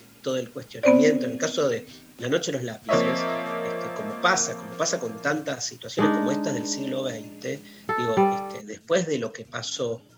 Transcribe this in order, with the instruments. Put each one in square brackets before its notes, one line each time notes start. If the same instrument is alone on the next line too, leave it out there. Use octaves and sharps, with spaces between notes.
[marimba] B3 C4 C5 D5
[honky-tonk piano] F3 A#3 C4 C#5 D#5 E5
[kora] G#3 D4 D#4
A4
G3